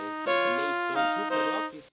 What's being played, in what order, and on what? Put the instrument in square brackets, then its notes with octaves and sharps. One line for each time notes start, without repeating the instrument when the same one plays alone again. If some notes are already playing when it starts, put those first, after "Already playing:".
Already playing: [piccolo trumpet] D#4
[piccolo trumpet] F4 [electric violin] C#5
[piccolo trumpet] D#4 [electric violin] F5
[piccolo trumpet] D#4 [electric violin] C5